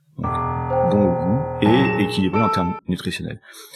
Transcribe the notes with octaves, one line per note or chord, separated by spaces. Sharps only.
E1 D6
C5 G5
A#2 F#3 A5
G#4 E7
A4 E6 D7